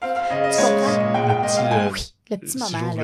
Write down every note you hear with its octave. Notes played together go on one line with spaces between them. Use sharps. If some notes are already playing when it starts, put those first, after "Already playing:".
C4 F5
F5
C#3 D#5
D#5
G#3 C#5
A#2 D#5
G#3 G5
G5
A#2 D#5
F5
G#3 G#5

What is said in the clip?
tu comprends? Le petit, euh, Oui, le petit moment, là.